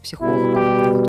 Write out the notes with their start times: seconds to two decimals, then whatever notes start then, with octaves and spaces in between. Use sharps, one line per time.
0.21 B2 G3 E4
0.54 G4